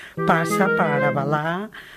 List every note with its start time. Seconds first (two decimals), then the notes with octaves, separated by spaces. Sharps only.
0.17 E3 G4
0.34 G4
0.50 G#3 G#4
0.66 A#4
0.82 G#3 B4
0.98 C5
1.14 E3